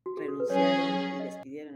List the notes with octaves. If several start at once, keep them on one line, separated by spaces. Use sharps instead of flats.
F#4
G#4
A4
B4
F#3 C#4 G#4 C#5
D#5